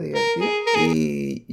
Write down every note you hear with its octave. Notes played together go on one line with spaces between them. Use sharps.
A#4
G#4
A#4
G#4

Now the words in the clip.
divertido. Y